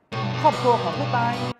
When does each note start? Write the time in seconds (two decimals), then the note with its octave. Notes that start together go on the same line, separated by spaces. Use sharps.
0.12 B1 A2
0.23 G2
0.33 F2
0.45 G2
0.52 B2 B3
0.93 B1
1.33 B2 B3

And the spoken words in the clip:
ครอบครัวของผู้ตาย